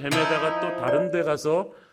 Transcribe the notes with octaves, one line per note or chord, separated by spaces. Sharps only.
F3 D#4 E4
D5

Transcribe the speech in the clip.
헤매다가 또 다른 데 가서